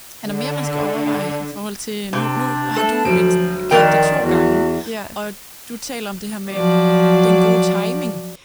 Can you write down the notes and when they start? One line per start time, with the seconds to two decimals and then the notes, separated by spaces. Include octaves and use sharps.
0.22 D3
2.13 C3 D4
2.76 A3 A4
3.05 D2 F3 F#3 D7
3.71 F2 D#3 A#4 D5 G5
4.25 E2 F#4
6.51 F3 F#3 D5